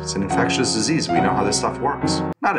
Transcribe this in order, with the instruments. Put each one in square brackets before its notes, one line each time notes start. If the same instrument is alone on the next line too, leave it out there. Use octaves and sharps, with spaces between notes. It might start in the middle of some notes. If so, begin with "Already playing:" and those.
Already playing: [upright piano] D#2 D#3 F#3
F#2 C#3 F3 F#5
F5
C#2 C3 F#3 F#5
F2 D#3 F#3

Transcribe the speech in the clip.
it's an infectious disease. We know how this stuff works. Not